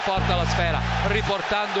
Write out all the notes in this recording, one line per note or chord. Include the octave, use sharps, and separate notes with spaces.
A#1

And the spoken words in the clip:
porta la sfera, riportando